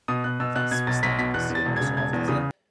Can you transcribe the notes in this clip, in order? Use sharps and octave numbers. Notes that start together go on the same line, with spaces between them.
B2 D#6
B2 F#6
B2 E6
B2 F#6
B2 G#6
B1 A6
B1 B6
B2 B6
E2 F#6
E2
A6
E1
C#3 G#6
E1 G#6
E2
C#3 D#6